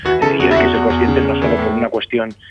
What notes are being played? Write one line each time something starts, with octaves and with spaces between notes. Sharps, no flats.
E3 F#4
C#3 A4
E2 F#4
E4
E2 F#4
E2
E2
C#3
E2
E3
A2